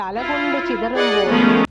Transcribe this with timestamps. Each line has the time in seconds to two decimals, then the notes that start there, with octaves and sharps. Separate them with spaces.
0.16 E4 F4
0.95 G#4 D5 D#5 F#5
1.27 D#3 F3 G#3 A3 B3 C#4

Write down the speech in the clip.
അലകൊണ്ട് ചിതറുമ്പോൾ